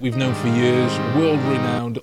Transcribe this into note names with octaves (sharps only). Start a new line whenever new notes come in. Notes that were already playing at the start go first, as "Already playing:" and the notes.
D#4
G#2 D#3 G3 D4
F4
D#4
C4
D4
D#4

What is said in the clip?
we've known for years, world-renowned,